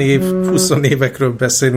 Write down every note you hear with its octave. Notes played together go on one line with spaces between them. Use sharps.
F3
F#3